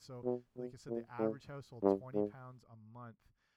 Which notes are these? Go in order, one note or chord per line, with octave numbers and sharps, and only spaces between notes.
B2
B2
A#2
A2
G2
G#2